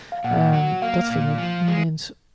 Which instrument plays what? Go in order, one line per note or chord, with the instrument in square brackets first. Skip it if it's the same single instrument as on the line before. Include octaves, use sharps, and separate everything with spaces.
[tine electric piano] F5
[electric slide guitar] A#2 [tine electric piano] F#5
[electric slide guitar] F#3
[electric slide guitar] A#3 [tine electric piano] F5
[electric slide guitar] A#2
F3
G#3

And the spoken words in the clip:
Ehm, dat vind ik mens